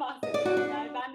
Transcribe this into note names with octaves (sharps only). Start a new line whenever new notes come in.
D#5
D5
F#4
D4